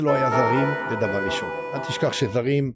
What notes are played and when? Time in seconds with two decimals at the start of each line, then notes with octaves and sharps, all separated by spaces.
0.07 D2 A4
0.31 C3 E3 A#4
0.55 D2 B4
0.78 C3 E3
1.02 D2 B4
1.26 C3 E3
1.50 D2
1.74 C3 E3
1.97 G2